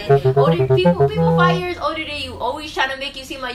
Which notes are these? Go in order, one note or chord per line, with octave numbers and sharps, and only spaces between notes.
C#3
C3
C#3
E3
C3
C3
F3
C#3
E3